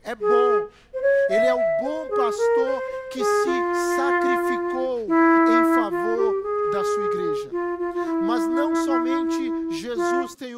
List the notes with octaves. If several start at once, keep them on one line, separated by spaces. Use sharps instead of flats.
G#4
C5
C#5
E5
E5
C5
G#4
A#4
C5
C5
G#4
F4
E4
F4
G4
G#4
F4
F4
F4
E4
F4